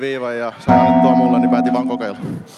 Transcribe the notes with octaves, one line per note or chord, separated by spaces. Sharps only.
F3 B3 C4 E5 F#5 A#5